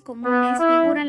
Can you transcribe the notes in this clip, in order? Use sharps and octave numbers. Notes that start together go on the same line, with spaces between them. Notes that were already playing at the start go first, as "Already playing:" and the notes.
B3
E4